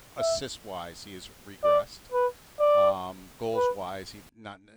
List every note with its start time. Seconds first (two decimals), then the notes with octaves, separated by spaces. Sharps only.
0.20 E5
1.64 D5
2.12 B4
2.60 D5
3.56 B4